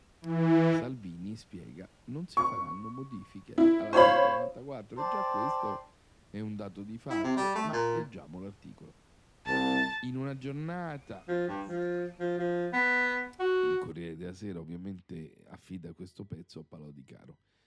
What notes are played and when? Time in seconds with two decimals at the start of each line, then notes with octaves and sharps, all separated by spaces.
0.22 E3
2.37 C#6
3.58 E4
3.93 C5 C#5 F5 B5
4.98 C5 D5 G5 A5
7.10 E4
7.24 C3
7.37 G3
7.55 A3
7.73 A#2
9.46 C2 A5
11.28 F3
11.48 G2
11.68 F3
12.20 F3
12.38 F3
12.73 B3
13.39 F#4